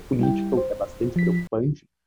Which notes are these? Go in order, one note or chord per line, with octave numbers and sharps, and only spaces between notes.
G3 E4 G5
C5
F3 B6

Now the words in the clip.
política, o que é bastante preocupante,